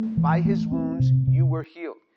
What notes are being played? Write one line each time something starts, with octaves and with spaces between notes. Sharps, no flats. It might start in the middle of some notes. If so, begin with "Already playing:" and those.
Already playing: A3
E3
A3
C4
C3
C3